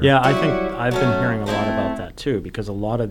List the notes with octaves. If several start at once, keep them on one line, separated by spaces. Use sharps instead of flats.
F#3 G3 E4 F#4
F#3 A3 C#4
A3 C4 D#4 E4